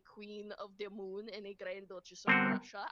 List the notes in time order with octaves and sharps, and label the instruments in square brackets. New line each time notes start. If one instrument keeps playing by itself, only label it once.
[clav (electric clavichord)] D3 C4 F#4 [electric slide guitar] G3 B3 A#4